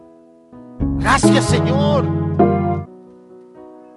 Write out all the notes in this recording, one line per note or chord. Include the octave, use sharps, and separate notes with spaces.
F#1 C#2 C#4
B2 G#3 E4
F#2 D3 E3
G3 A#3 F4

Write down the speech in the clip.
Gracias Señor